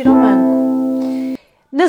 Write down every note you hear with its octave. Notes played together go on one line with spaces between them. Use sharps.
C4 E4 A4